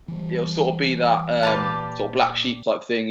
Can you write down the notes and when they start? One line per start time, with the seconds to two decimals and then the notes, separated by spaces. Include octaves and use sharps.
0.08 E3 G3
1.43 A#2 G4 B4 F5 A5